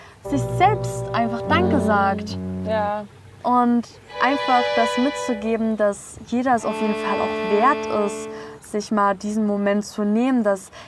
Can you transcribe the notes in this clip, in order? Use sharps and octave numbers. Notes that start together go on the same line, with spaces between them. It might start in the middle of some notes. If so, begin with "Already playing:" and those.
A#1 B2 G3
F#2
F#2
B4 D5 G#5 B5
A3 D4